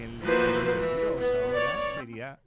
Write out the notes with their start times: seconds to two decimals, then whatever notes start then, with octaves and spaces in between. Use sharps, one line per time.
0.22 E3 F3 A#3 F#4 B4 C5
0.77 E3
1.18 B3
1.52 C#5 D5